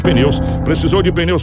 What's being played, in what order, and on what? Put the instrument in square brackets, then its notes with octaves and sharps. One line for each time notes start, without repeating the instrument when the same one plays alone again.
[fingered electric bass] F1 A#1 E3 C4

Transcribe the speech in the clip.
Pneus. Precisou de pneus